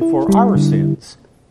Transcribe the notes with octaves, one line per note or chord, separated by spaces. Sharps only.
E4
G3
D3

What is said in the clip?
for our sins.